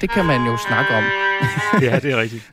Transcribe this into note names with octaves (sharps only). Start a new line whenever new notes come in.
A#3
G#3
G3
G#3